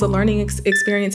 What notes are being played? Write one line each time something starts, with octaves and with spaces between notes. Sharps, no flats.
C2
A6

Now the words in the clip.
a learning ex- experience